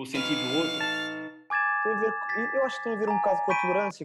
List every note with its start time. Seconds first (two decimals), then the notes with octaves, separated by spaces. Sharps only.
0.14 D#4 B4 F5
0.81 A5
1.50 G#5 D6 G#6 A6 E7
2.29 A6 B6
3.08 G#5 A#5
3.49 B5 C#6 G6 B6 D7 D#7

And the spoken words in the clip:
o sentido do outro? Tem a ver, eu acho que tem a ver um bocado com a tolerância,